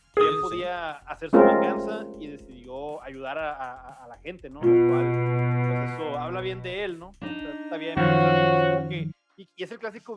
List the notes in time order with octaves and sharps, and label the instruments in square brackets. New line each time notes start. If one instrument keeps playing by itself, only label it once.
[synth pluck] G#4 D#6
[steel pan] G#3 A3 C4 C#4 F4 A#4
[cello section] B2 [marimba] F4
[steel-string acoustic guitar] D4 D#4
[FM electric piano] F#2 D#3 F3 [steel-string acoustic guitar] C#4 F4 C5 [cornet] F#4